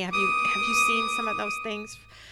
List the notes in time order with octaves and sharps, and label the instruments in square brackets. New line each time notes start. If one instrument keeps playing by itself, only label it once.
[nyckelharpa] D6 D#6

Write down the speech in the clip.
have you have you seen some of those things?